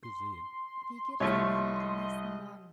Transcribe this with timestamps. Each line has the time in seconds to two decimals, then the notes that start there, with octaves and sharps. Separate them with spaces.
0.03 C6
1.20 C2 F3 A3 C#5 D#5